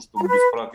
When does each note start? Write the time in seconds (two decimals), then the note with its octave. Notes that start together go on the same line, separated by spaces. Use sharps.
0.16 A#5
0.22 F4
0.28 B4